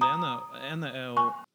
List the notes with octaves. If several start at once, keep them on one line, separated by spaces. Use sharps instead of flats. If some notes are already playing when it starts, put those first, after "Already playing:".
A#5 D#6
G#5 C#6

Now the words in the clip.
Det ene, ene er å,